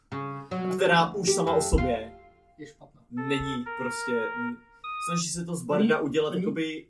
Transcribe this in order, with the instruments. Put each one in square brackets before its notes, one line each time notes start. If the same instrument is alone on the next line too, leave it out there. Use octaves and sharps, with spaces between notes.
[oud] C#3
F#3
D2
G4
F2
F4
[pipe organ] A4
A#4
D#6